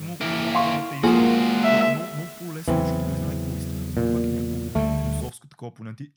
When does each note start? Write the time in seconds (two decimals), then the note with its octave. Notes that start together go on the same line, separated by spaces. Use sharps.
0.21 A#3 E4
0.55 F5 C6 C#6
1.03 F3 G#3 A#3 F#4 G#4
1.64 E5
2.68 E2 C#3 E3 F#3 C4
3.97 A#2
4.75 D2 D3 G3 A3